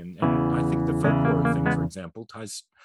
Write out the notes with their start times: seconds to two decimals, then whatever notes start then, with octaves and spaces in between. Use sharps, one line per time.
0.22 E2 C#3 E3
1.04 E2 C#3 E3 G#3
1.25 A#3
1.45 A#3
1.66 G#3 B3